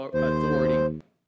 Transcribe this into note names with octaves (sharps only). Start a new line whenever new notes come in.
D#2 C5